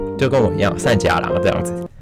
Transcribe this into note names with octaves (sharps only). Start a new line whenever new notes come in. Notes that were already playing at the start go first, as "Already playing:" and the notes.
Already playing: G2 A#4
G2
G2 A4
F3
F3 A#4
F3
F3 C5
F3